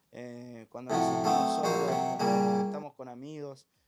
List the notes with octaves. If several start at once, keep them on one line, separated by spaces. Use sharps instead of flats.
A2 C3 F3 F#4
F#3 A3 B3 C4
A#1 F#3 A#3 F#4 C5
C3 F#3
A#2 C#3 G3 A#3